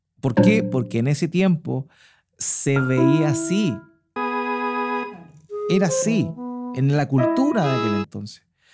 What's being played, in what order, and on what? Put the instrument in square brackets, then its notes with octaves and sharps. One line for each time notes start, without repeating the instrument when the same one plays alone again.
[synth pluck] A#2 F#3 G3 D4 C5
[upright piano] F6
E4
[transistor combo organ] B3 G#4 D#6
[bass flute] G#4
C5
E3
B3
[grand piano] E4 D#5
[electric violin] G#4 E6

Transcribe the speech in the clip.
¿Por qué? Porque en ese tiempo se veía así. Era así, en la cultura de aquel entonces.